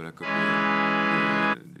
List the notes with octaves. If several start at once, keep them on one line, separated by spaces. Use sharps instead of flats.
E3 G#3 C#4 G#4 B4